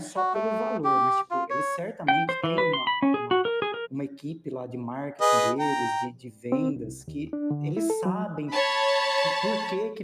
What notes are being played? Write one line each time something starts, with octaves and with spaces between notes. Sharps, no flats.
F#4
A3
G4
F4
C#5
G5
C5
E3
B4
C6
B5
C#4
G#4
F#4
A#4
G#4
A#4
G#4 B4 D#5
G5 A#5
C4
C2
D#2
D4
D3
E4
A4
F#3
C#5 A5 B5